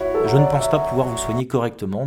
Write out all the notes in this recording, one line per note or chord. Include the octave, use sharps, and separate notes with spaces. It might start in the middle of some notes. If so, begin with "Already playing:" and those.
Already playing: E4 F#4 C#5
A4
F#3
D5
F#3 E5
F#3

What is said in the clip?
je ne pense pas pouvoir vous soigner correctement.